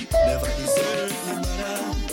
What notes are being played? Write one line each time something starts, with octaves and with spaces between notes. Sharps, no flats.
E5
D5
C#5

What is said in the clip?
Never desert me, mother.